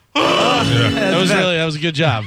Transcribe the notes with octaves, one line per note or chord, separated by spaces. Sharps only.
C#3 E3 A#3 E6 F#6 A6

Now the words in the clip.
Yeah. that was really that was a good job.